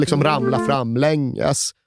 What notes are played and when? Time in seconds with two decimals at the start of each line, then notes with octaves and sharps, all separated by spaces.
0.07 F3
0.15 F#3
0.23 G3
0.31 G#3
0.39 A3 G4
0.54 F4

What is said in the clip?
liksom ramlar framlänges